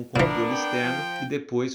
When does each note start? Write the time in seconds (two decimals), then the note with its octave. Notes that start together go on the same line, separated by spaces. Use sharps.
0.16 A#2 E3 A#3 B3 D4 A#4
0.51 G5
0.83 F3